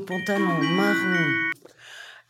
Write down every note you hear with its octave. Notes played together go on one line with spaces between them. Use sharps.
A#6 D7 G7
E4 C#6
C#4
C#4 G6 B6 D7 F#7
E4
F#6
A#6 C#7 G7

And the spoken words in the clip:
pantalon, marron.